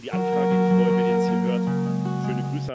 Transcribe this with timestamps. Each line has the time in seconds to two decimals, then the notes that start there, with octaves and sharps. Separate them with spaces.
0.12 F#3 A#4
0.32 A#3
0.51 F#3
0.70 F#3
0.90 F#3
1.09 A#3
1.28 A#3
1.47 A#3
1.67 C#3
1.86 G#3
2.05 F#4
2.24 G#3
2.43 G#3